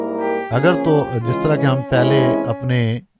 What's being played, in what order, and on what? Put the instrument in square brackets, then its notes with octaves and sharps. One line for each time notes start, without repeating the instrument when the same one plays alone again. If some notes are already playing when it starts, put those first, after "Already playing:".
Already playing: [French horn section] G#2 G3 A#3 E4 A#4
[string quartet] G4
[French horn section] C#3 F3 A#3 C#4 [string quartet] G#4
[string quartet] G4
[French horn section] C#3 E3 G#3 [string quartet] F4
[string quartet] C#4
[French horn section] C3 E3 G#3 C4 E4 [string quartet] C#4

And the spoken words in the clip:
اگر تو جس طرح کہ ہم پہلے اپنے